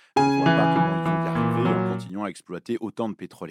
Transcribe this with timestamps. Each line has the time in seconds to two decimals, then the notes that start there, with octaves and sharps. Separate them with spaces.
0.16 C#3 G#5
0.46 E3
0.76 E3
1.06 E3
1.35 A#2
1.65 F#3